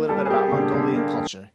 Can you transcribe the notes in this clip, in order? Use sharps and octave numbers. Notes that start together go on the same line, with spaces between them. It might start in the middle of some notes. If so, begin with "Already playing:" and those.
Already playing: A#3
G3 A4
G#4
A#3 G4
D3
D3
A#3